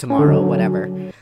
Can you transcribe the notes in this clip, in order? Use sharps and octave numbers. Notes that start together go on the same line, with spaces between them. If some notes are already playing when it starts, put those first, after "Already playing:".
C#4
D3
F#3